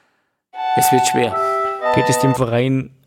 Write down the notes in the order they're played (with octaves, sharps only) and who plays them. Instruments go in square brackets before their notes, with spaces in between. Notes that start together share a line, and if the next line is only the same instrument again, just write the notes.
[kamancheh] F#5 A5
[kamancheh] G4 [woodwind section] E5
[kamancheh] B3 A5 [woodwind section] D#5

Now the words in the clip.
es wird schwer. Geht es dem Verein